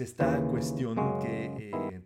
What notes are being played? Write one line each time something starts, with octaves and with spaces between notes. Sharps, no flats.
D#2 C#3 E3
F#2 C#3 G#3 C#4 F#4
D#3 G#3 B3 E4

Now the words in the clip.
esta cuestión que